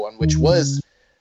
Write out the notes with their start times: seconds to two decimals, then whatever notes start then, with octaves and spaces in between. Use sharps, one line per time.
0.21 D#2 D#3
0.50 C#3